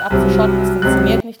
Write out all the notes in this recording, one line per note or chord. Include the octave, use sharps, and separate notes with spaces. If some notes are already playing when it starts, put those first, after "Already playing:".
Already playing: F#6
C2 C3 F#3
C#2 C3 F#3 F#6